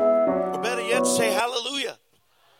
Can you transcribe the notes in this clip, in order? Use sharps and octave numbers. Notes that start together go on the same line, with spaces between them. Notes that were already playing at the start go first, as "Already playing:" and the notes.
Already playing: G#3 B3 E4 G#4 E5
F#3 C#4 F#4 D5
F#3 B3 E4 B4 C#5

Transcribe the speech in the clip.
Or better yet, say hallelujah.